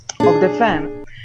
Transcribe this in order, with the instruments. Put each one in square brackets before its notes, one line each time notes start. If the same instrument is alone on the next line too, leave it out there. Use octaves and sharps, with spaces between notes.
[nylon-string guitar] D4 G#4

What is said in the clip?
of the FAN,